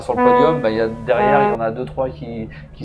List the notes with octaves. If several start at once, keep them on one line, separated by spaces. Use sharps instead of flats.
B3
G#3